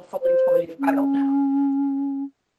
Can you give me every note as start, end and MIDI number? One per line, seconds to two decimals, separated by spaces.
0.22 0.59 72
0.80 2.24 61